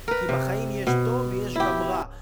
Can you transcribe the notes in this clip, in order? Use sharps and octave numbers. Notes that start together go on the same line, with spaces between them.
A#4 B4
C3
B2
E4 G4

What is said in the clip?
כי בחיים יש טוב ויש גם רע.